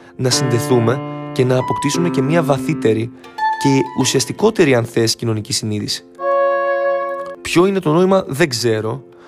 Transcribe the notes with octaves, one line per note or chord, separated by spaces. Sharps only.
D3
B5
C3
A#3
A5
A5
B5
D#4
F4 C#5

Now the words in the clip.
να συνδεθούμε και να αποκτήσουμε και μια βαθύτερη και ουσιαστικότερη αν θες κοινωνική συνείδηση. Ποιο είναι το νόημα δεν ξέρω,